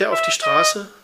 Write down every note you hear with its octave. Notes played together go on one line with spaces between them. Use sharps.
E5
D#5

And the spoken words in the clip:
er auf die Straße